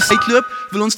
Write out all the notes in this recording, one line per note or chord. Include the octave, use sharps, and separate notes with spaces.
F#6
D6
D#6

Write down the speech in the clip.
as hy uitloop, wil ons